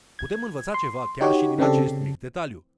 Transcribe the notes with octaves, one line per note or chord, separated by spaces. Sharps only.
G#6
C6
D#4 F#4 G4 C#5
C#3 C4 D4 G4 A4
C#3